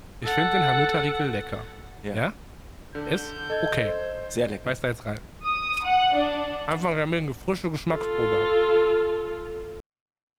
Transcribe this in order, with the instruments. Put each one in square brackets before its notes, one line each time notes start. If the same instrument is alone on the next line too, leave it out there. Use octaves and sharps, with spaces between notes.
[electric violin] A4 F#5
[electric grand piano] D3 [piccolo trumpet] G6
[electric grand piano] A4 G#6 [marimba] D#5
[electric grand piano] C5
[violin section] D#6
F#5
D4
[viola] F4 A4